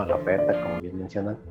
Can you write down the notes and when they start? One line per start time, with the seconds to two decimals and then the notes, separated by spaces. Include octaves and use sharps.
0.09 D3 C5
0.38 D5
0.53 F3 A#3 D4 F4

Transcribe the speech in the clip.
A la oferta, como bien mencionan.